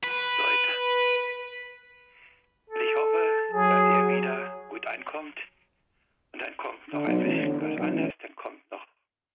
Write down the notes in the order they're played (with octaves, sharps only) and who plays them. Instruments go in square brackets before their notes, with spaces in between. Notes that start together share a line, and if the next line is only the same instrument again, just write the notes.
[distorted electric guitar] B4
[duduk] A4
[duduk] F#3 [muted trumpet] G#4
[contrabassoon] D3
B1
A1
D3
D#3
B1
A1